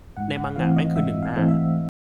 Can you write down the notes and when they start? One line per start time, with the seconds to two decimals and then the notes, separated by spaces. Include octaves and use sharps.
0.17 G#2 F#5
0.36 F#5
0.56 E3 A3 C4 F5
0.76 D#5
0.96 G#2 E5
1.23 F5
1.36 E3 A3 C4
1.48 E5